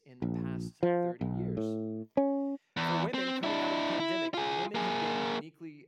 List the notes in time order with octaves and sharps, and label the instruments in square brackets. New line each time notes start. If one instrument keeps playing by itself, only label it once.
[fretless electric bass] A#1
F3
B1
A2
C#4
[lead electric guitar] E2
C4
D4 E4
E4
F4 G#4
A#3 G#4